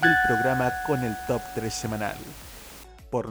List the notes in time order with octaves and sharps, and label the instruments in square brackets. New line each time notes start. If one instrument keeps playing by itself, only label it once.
[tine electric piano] F#5 F#6 G#6 A6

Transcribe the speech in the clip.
del programa con el top 3 semanal. Por